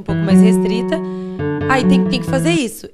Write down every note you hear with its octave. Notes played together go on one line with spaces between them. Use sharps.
E3
F#3
D3
D3
F#3
E3
E3